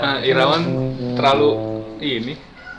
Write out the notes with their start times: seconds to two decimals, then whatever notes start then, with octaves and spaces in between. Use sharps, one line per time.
0.29 E3
0.64 C3
0.98 B2
1.33 A2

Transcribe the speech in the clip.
Nah, Irawan terlalu ini